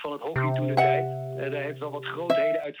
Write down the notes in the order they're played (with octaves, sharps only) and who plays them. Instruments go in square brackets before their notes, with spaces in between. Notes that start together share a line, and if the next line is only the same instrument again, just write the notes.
[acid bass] C3
[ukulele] E5 F#5
E5